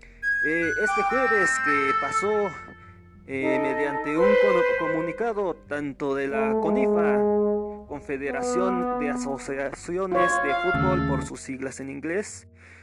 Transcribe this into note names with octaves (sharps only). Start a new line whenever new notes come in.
G#6
F#6
G5 D6
C4 E6
A4
D#4 A4
E6
B4 C5 C6
A3
G#3
B3
F4 C#5
F5
D#2 C#3 A3 A4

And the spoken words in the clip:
eh, este jueves que pasó eh, mediante un comunicado tanto de la CONIFA, Confederación de Asociaciones de Fútbol por sus siglas en inglés,